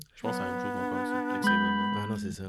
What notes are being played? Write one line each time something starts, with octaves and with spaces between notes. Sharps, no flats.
F#3 B3
D4
G#3 B5 G6